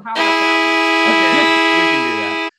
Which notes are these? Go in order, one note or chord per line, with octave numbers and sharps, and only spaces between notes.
E4 G#4